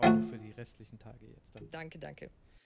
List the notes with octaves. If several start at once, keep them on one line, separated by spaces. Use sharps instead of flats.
F3 F#3 A3 F#4